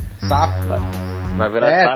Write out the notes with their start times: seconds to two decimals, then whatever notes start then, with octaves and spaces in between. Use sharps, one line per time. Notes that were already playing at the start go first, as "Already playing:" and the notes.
0.22 G2
0.29 F#2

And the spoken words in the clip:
SAF. Vai, vai virar É, SAF.